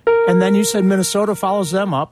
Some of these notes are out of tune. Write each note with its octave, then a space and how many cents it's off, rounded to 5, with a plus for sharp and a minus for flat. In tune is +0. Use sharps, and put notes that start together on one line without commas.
A#4 -15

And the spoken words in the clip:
And then you said Minnesota follows them up.